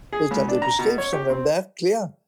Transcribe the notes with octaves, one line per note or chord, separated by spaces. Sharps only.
G#4
C#2
D4
A#5
B2
C#5
G4
C4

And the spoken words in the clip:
utan de beskrivs som det verkliga